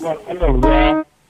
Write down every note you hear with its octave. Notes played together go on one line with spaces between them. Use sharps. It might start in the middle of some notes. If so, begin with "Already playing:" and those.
F1
E1 D#4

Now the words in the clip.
Да.